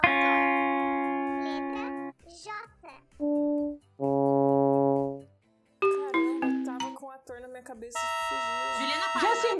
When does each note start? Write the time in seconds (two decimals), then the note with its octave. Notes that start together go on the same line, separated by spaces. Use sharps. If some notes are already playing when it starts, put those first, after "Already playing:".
0.04 C#4 F4
3.21 D4
4.01 C#3
5.82 G4
6.14 E4
6.42 C4
6.80 A#5
7.95 E5 A#5